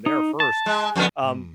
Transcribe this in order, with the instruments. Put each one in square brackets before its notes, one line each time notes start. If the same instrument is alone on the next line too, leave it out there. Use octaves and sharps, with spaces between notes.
[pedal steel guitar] D#4
A5
[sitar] G#3
F2 D3 B3